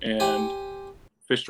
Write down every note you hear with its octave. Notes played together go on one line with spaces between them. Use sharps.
G4 C5 G#5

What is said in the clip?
and fished